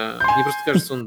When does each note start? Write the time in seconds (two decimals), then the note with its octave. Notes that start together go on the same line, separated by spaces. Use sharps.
0.20 G6
0.24 C6
0.28 G#5